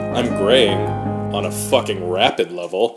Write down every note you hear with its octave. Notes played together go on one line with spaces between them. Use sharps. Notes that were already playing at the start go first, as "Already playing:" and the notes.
Already playing: G#1 G#2 F3 G#3 D#5 G5
G#1 D5
G#3 D#5
F3 F5
G#2 G#5
G1 G5
G#3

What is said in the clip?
I'm graying on a fucking rapid level.